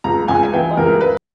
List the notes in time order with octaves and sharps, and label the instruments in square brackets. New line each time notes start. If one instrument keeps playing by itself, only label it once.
[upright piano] C#2 A#5
C#2 G#5
G#5
E3 G5
C#2 A#4
B4